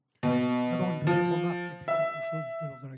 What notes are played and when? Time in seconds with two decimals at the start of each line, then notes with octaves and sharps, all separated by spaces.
0.23 B2
1.07 F3
1.88 E5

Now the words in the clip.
d'abord une petite remarque et puis quelque chose de l'ordre de la